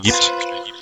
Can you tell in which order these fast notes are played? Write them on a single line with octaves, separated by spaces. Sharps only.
G4 B4 F4 C5